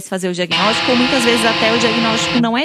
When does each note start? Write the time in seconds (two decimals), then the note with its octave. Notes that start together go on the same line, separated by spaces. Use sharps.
0.52 E3 F3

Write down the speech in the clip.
se fazer o diagnóstico, ou muitas vezes até o diagnóstico não é